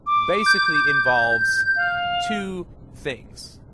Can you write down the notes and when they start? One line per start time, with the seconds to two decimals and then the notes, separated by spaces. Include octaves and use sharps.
0.07 D6
0.46 G6
1.76 F5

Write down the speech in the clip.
basically involves two things.